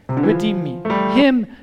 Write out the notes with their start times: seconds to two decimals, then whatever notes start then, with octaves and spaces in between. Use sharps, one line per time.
0.09 C3
0.17 D3
0.23 E3
0.30 F3
0.85 A3
0.90 G3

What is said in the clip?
redeem me, Him